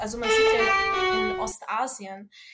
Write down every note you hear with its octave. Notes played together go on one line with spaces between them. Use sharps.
A4
G4
F#4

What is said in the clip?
Also man sieht ja in, in Ostasien